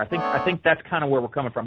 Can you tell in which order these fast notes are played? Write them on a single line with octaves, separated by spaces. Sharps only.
A3 B3 D4 C#5 C4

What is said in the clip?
I think I think that's kind of where we're coming from.